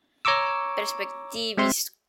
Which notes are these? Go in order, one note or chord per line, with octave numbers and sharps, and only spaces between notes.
C#5 A#5 C#6 D6 E6
G#3 C4 E5 C6